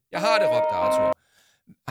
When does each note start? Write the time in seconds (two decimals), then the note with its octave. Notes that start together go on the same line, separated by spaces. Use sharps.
0.15 D#4
0.30 B4
0.52 A#4
0.63 D#5
0.82 C4
0.98 C5